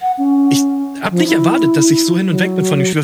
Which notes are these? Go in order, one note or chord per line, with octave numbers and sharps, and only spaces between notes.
F#5
C#4
F3
E4
F#3